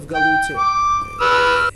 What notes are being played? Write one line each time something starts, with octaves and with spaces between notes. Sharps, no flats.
G5
D6
B4 E6 F6
F6